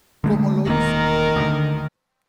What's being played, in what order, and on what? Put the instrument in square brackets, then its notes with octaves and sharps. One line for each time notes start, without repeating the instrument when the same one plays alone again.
[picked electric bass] D3 G#3 A3
[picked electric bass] E1 A#3 [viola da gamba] D#3 [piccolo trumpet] A#4
[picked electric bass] D2 D3